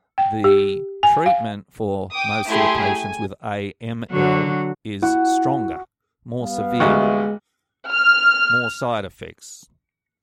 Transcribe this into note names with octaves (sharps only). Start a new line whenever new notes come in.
G5
G4
G#5
F5
G5 D6 D#6
A3 E4 G4 G#4 C6
G#5
D3 F#3 F#4
E4 F#4
G3 B3 F5
A1 D2 G#3 D#5 E5 C#6
F6